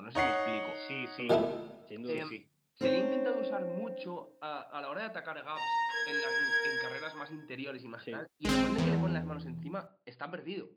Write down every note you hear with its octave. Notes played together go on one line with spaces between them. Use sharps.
D#4 C#5 F#5 C7
A#2 D#3 G#3 A3 B3 E4
C4 C#4 D#4 C5 C#5
A#5
A#4 G#6
A#1 D#3 G#3 C4
E2 E3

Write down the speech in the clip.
No sé si me explico. Sí, sí, Mm, sin duda. Eh, sí. Se le ha intentado usar mucho a, a la hora de atacar gaps en, la- en- en carreras más interiores y más Sí. tal, y en el momento en que le ponen las manos encima, está perdido.